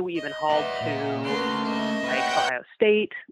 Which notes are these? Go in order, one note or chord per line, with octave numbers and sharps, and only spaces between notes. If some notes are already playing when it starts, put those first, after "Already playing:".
D#5
B4 D5 E5 F#5
A#2
A3 A#3 C#4 A#4 B4 F#5 C6
D#5 E5
B4 C#5 F#5 G5 G6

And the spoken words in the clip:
We even hauled to like Ohio State